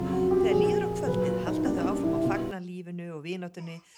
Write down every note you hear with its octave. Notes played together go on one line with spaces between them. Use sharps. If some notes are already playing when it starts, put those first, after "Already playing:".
Already playing: F2 C#3 F#3 F4
F#4
G4
A#2 F3 G#4
A#2 F#3 B4
F4
D#4
A#2 G3 D4
D4
E4
B2 G3 F4